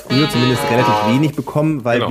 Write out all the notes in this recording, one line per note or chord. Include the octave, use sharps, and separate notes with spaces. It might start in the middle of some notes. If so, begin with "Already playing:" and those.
G#3
D#3
C#3
G#2